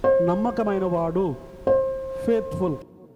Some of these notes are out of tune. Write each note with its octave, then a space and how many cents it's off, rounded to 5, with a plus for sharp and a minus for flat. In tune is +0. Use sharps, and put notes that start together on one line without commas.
C5 +35
C5 +25